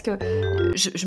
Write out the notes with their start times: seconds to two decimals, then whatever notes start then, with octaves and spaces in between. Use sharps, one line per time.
0.21 F#2 A4
0.33 G2
0.43 F#2 G4
0.58 F4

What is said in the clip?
que je,